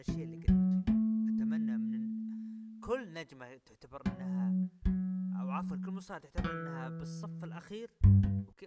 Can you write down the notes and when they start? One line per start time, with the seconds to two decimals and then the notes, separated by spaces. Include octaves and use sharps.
0.08 E3
0.48 F#3
0.87 A3
4.06 F#3
4.85 F#3
6.38 F#3
6.44 E3
8.04 G2
8.23 G2